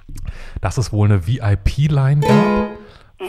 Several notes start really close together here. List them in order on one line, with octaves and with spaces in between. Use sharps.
A4 B4 G#3 F4